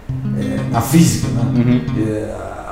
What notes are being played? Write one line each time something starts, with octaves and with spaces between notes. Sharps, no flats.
C3
G#3
C4
C3
C3
D#3
A#3
C3
C3
D#3
A#3
C3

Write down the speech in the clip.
é, na física, né? Uhum. É,